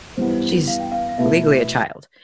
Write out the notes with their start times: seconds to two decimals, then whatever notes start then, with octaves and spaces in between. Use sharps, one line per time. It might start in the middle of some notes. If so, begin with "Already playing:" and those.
0.17 G2 E3 G3 B3 C5
0.68 F5
0.80 G5
0.92 F5
1.09 F5
1.18 B2 A3 E4 B4 E5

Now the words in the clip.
she's legally a child.